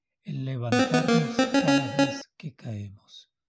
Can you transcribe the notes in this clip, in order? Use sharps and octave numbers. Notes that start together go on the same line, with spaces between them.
B3
C4
B3
A#3
C4
C#4
C#4
C#4